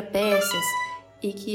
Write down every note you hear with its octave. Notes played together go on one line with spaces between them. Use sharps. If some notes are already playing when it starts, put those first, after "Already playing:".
E6
D5
F6
B5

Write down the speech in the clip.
peças e que